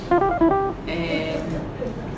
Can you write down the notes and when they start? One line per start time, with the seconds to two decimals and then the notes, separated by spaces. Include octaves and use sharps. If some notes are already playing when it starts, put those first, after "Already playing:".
0.11 F4
0.21 G4
0.31 F5
0.41 E4
0.51 G4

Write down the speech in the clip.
אה,